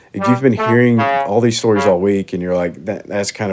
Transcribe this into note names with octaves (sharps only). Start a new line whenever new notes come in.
G3
A3
C#3
C#3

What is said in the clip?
If you've been hearing all these stories all week, and you're like, that that's kind